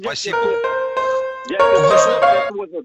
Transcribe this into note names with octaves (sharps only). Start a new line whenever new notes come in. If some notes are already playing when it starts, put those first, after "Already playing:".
A#4
C5
C5
A#4 C#5
C#5
C5 D#5
C#5 F5